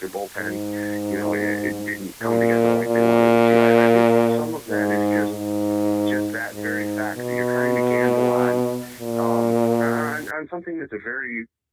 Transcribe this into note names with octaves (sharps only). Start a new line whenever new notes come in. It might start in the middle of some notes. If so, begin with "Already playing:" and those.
G#2
A#2
A#2
G#2
G#2
G#2
B2
A#2